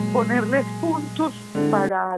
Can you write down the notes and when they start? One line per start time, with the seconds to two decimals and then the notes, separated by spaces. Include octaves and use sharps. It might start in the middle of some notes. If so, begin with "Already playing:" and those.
Already playing: A#2 F#3 G#3 A#3
1.55 D3 G#3 C4 E4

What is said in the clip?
ponerles puntos para